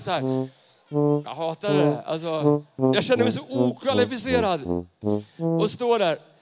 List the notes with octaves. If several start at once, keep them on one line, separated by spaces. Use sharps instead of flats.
C3
D3
D3
D3
C3
A2
B2
G#2
F2
F2
G#2
E3